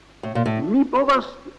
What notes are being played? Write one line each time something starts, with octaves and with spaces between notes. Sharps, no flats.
A2
A#2
A2